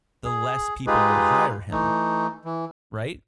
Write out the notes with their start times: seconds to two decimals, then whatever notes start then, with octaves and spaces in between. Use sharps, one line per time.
0.25 G#4
0.87 G#3 D#4 F4 G4 G#4 B4
1.72 E3 A3 D#4
2.45 E3